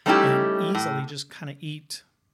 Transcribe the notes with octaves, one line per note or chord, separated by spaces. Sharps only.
G3 A3 C#4 D#4 E4 G4
A2